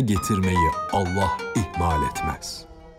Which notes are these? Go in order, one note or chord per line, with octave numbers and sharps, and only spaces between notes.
D#6
A#4
B5
D#5
F#5
F#5
B4
A#4
F4
G4
B4
G4